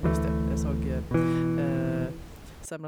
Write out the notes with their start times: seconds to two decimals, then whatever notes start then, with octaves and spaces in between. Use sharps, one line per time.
0.03 D2 E3 F#3 A3
1.11 B2 E3